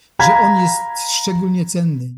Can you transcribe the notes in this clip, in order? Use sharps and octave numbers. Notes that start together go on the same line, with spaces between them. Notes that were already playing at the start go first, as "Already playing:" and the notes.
F5 A#5 B5 G#6 B6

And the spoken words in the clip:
że on jest szczególnie cenny.